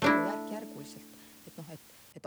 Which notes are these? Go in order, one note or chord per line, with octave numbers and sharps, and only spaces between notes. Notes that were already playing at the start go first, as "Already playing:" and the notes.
A3 D4 E4